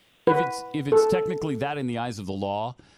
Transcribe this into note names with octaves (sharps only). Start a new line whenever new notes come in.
B4
A4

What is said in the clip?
if it's if it's technically that in the eyes of the law,